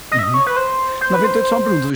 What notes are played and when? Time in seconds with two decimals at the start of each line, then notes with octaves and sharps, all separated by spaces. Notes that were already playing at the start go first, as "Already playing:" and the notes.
0.11 D#5
0.19 E5
0.23 D#5
0.34 C#5
0.46 B4
0.57 C5
1.01 C5
1.14 B4
1.24 C5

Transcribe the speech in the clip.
Uhum. 98, só uma pergunta.